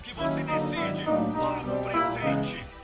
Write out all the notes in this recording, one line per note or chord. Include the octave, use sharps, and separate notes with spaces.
D#3 F#3 A#3 C#4 E4
D3 F#3 A#3 D#4
G#2 D#3 F#3 B3 D4 E4
A2 F#3 A#3 D4 D#4
B2 G3 B3 D4 D#4
B2 G3 C4
A#2 G3 A#3 E4
C#3 E3 G#3 B3 D#4